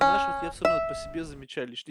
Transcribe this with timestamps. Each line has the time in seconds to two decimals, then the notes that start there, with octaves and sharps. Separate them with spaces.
0.01 C#4
0.65 E5